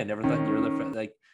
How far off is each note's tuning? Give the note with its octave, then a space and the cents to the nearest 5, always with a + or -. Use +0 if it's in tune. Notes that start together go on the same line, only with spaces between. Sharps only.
D#3 +0 C#4 -15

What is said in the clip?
I never thought you're the fr- like.